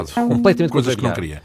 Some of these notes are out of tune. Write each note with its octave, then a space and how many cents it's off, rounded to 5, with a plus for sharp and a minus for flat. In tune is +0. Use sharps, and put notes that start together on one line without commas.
A#3 +40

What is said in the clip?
Acredita, completamente Coisas contrariado.